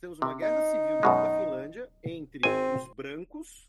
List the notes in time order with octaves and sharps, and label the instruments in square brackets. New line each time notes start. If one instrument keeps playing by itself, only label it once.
[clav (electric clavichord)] C3
[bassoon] D#4
[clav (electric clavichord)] F#2 B2 G#3
[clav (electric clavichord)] G#1 G#5 [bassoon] C4